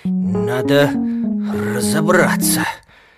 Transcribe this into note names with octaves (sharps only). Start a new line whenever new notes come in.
F#3
G#4
C#4
A#3
G#3
G#4
G#3
F3
D#4